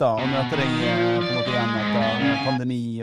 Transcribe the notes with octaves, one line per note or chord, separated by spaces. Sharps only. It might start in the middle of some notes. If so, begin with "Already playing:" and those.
B2
D#3
F3
D5
G#3
G#2
B3
C#3
G#5